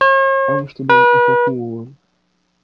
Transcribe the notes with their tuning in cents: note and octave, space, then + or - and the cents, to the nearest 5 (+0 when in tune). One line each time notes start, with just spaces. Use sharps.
C#5 -45
B4 -35